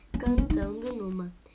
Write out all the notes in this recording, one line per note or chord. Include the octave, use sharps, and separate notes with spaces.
C#4
B3
C#4
D#4
D4